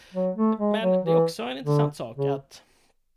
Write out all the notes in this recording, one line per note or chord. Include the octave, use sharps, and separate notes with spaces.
F#3
A3
G#3
F#3
E3
D3
C#3